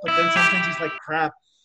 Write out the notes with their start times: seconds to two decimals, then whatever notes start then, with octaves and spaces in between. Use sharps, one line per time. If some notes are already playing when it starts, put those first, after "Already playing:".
0.08 E4
0.36 G4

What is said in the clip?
But then sometimes he's like, crap.